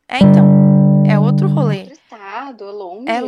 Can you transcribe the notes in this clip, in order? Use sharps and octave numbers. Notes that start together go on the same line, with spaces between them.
D3 G3